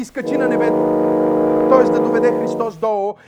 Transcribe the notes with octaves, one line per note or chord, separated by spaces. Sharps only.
D#3 F#3 A#3 D#4 G#4 B4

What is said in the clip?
изкачи на небето т.е. да доведе Христос долу,